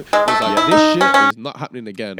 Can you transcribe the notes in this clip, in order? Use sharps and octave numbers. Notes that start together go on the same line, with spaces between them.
G#3
A3
A3
E4
D#4
C#4
C#4